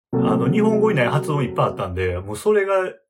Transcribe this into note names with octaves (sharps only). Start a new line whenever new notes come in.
C3 F#3 A#3 F#4 A4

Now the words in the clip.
あの、日本語以内発音いっぱいあったんで、もうそれが、